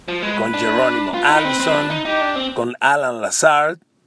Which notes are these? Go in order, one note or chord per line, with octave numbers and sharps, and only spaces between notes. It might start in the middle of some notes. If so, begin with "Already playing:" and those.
F3
G#3 B4
D4
F4 B4
D#4
C4
C4
D4
D#4
D#4 G4
D4
C4